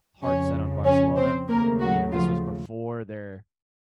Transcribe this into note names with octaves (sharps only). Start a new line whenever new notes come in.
F2 C#3 F3 C#4 C#5
C#4 C#5
C4 C5
D#2 C#3 F#3 A3 A#3 A#4
F#3 F#4
F3 F4